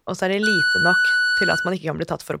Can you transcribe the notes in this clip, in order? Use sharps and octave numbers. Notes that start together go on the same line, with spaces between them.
F#6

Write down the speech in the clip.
Og så er det lite nok til at man ikke kan bli tatt for å